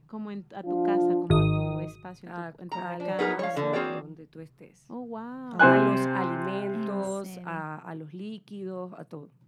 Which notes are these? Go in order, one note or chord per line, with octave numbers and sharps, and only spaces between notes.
F3 D4 F4
G#1 D#3 D#6
A#5
D4
B3 D#4 G#4 A#4
C#5 F5
D3
A#3 C4 F#4 G#4 C#5 D5
C3 C5 G#5 F#6